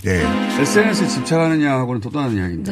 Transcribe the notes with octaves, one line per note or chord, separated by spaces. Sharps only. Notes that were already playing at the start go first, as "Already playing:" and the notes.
G#3 B3 C4 D#4 F4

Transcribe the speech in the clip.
네. SNS에 집착하느냐하고는 또 다른 이야기인데.